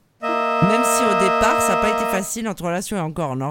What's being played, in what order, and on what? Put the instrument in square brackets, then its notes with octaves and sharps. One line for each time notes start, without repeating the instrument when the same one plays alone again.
[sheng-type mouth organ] A#3 D#5 E5